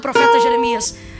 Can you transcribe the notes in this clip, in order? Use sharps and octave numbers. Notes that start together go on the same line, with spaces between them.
A#4